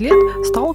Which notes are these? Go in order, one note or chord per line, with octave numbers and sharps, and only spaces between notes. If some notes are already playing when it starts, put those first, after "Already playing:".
G4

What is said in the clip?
лет, стала